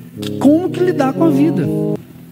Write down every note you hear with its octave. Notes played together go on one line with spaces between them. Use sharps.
G#2 C#3
B2 D#3
C#3 F#3
D#3 G#3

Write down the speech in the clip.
como que lidar com a vida.